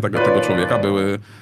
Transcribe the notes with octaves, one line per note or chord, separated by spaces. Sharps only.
D#2 F4 B4 C#5 D5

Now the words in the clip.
tego, tego człowieka były,